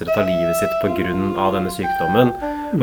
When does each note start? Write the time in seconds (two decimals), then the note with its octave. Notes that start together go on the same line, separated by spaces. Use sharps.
0.08 E5
0.87 F4
1.84 G5
2.42 D4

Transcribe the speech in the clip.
til å ta livet sitt pga. denne sykdommen, Mm.